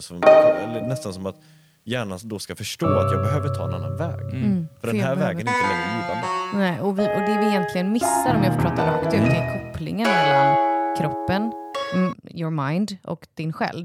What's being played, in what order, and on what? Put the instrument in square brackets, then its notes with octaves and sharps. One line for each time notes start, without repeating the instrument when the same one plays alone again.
[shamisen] D#3 D#5
[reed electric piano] G2 C3 C#5 D6 E6
[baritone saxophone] B3
F3
F#3
[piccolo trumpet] G#4 [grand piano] D#5
[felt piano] F4 F5 G#5 A#5
E1 A#2 D#3
E2
A#4 B4 D#5 F#5 A5
E3 E4
E1 D#5 A#6 D#7
[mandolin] E4 G#4 C#5 F#5
C#5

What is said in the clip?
som, eller nästan som att hjärnan då ska förstå att jag behöver ta en annan väg. För Mm. För den här behöver- vägen är inte längre givande. Nej, och, vi, och det vi egentligen missar, om jag får prata rakt ut, Mm. det är kopplingen mellan kroppen, mm, your mind och din själ.